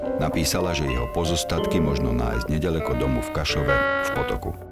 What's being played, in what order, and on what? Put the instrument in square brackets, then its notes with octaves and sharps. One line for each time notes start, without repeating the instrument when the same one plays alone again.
[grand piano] C4 C#4 B4 C5
F4 A#5
C6 B6 E7 F7
C5 F5
F#3 G#3 A4 C6 F#7 G7
B5 F6
[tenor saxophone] A3
D#4
D3
C#4
B3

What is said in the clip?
Napísala, že jeho pozostatky možno nájsť nedaleko domu v Kašove v potoku.